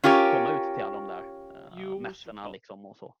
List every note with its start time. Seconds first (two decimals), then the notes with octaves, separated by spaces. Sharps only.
0.04 C#4 F4 G4 A#4 C#5